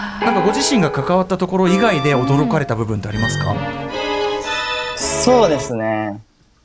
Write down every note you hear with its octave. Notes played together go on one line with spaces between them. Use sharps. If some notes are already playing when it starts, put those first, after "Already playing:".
G#4 A4 B4 E5 G5
D#4 G4 C5 F5 A5 D6
G1 G6 A#6
C#3 A#3 D4
D4 D#4 G#4 C5 G#5 B5
B4 D#5 A5 E6 A6
D2 C#3 A3 E4